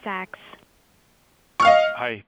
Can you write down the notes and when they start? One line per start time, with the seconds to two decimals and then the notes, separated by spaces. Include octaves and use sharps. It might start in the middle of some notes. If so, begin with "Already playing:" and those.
1.60 C#6
1.62 F6
1.65 F5
1.67 D#5